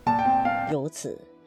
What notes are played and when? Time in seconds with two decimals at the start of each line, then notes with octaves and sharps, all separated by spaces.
0.06 A#2 A5
0.19 G5
0.25 C4
0.45 C4 F5